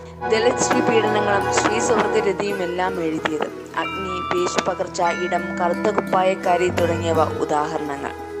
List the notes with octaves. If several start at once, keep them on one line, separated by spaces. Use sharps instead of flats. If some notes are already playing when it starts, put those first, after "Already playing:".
A#2 F#4 B4 G#5
E6 D7 F7
D6
G3 F6 A6 C#7
G1